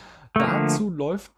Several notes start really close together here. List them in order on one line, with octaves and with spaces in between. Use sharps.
A3 A#3 F3 D3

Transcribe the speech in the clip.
Dazu läuft